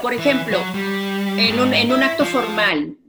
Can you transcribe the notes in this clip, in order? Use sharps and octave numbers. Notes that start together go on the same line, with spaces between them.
E3
F#3
G3
G#2
E4
F3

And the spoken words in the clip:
por ejemplo, en un, en un acto formal,